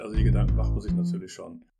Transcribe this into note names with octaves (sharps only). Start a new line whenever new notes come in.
F1 B1
A1
F3